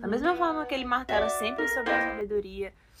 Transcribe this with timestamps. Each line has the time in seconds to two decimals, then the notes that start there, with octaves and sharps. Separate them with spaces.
0.24 B3
1.09 F#4 D5 E5
1.58 A#4
1.86 A#3 E4 C5 D#5 G5